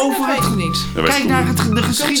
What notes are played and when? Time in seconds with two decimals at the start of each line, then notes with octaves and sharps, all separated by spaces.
0.09 A5
0.23 G#5
0.38 C#2 C#3 F#3 D6
1.27 F#2 D3 F3
1.72 D#6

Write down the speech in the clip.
over dat het... weet niet. Dat weet Kijk naar het, de geschiedenis.